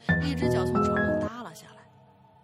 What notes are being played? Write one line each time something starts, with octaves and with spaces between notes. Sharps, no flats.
E2 A6
B2
G#3 E6
G#6
D#4